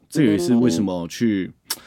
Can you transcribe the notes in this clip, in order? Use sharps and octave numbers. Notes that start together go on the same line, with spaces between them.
D3
D#3
F3
A#2
E2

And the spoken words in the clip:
这个也是为什么去，